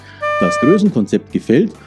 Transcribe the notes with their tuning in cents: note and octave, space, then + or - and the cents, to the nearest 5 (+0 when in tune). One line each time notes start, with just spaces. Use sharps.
D5 +30